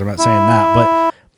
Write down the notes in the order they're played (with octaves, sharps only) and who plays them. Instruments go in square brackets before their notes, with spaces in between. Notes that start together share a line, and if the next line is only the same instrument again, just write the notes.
[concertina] E4